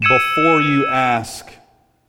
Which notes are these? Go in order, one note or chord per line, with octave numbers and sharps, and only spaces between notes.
E6 G#6 C#7 D#7 E7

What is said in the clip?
before you ask,